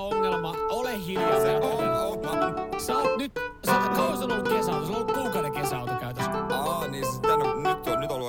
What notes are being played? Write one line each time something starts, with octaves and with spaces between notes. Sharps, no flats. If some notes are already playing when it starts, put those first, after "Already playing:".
A4
B4
A4
B4
F#2 F#3 A3 A4
F#4
G4
F#4
C4
E4
D4
E4
F#4
F#4
G4
A4
C5
B4
B2 G3 B3 C5
C5
B4
B4
A4
G4
A4
A4
B4
B4
A4
F#4
G4
F#4
F#4
E2 C3 G3 G4
A4
B4
C5
B4
C5
A4
G4
F#4
E4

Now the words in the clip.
ongelmaa. Ole hiljaa, mä jatkan vielä. oman. Sä oot nyt, sä, kauan sulla on ollut kesäauto? Sulla on ollut kuukauden kesäauto käytössä. Aa, niin siis tänä, nyt, on, nyt on ollut